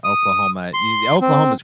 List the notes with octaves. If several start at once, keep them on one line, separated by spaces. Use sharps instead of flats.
D#6
C6
C4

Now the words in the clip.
Oklahoma, Oklahoma's